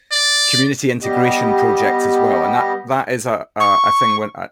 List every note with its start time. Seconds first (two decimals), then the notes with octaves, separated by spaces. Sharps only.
0.12 D5
1.03 G3 B3 G4 D#5
3.60 C#6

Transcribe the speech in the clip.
community integration project as well and that that is a, a, a thing when uh,